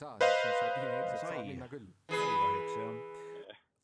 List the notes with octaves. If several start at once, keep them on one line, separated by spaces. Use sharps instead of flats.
B4 C5 D#5 F5
E3 G#4 B4